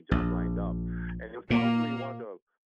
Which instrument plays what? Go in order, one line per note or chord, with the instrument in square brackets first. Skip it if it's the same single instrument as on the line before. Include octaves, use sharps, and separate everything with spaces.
[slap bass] A#1
[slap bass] A#2 [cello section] A#3